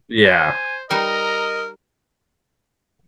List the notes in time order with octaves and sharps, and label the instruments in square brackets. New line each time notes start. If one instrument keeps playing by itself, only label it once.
[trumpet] C5 [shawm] G#5
[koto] G3 D#4 B4 [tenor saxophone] A#4 [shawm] D#5 [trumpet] A#5